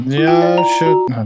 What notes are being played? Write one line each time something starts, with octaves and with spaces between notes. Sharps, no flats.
E4
F4 G5
D5
A#5
A#5
F#4 A#5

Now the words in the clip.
Ja się...